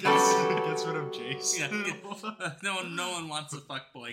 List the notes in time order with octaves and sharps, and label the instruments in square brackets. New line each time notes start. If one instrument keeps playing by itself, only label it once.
[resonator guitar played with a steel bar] F#3 G3 B3 C#4 A4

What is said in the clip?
Gets gets rid of Jace. Yeah, get- no one, no one wants a fuck boy.